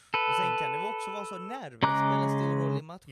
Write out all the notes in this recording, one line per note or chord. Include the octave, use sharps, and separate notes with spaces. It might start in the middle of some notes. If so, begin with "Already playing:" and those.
A4 B4
C#3 G#3 A#5 D6 F#6